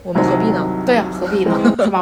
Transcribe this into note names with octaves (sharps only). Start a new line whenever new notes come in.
C2 C3 D#3 F#3
E3 G#3 C4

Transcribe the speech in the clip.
我们何必呢？对啊，何必呢？是吧？